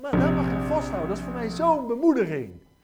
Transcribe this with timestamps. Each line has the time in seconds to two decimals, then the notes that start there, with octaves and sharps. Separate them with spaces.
0.13 A#1 C3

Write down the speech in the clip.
daar mag je aan vasthouden. Dat is voor mij zo'n bemoediging.